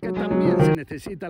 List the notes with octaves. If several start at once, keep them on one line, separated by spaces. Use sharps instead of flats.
F#3
G#3
F#3
F3
D#3